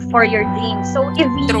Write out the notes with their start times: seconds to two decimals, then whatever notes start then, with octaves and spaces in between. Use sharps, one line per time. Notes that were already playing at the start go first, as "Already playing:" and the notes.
Already playing: G2 F#3 B3
0.16 G5 B5
0.39 G2 F#3 B3 G5 B5
0.71 G5 B5
1.02 A5 C6
1.33 E2 D3 F#3 B3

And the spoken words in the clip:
for your dreams. So if True.